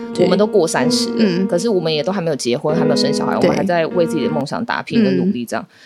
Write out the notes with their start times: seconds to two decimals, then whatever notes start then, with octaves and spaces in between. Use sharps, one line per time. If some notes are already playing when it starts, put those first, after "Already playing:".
Already playing: A#3
0.77 B3
0.85 A#3
2.69 G#3 B3
3.91 A#3
4.22 A#3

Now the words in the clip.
我们都过三十，嗯，可是我们也都还没有结婚，还没有生小孩，我们还在为自己的梦想打拼跟努力这样。